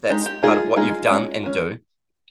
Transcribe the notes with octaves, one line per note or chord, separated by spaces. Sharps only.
G#3 D#4 G4
G4
G#3 D#4 F4 G#4
G#3 D#4 F4 G#4
G#3 C#4
G#3 C#4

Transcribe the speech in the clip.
that's part of what you've done and do.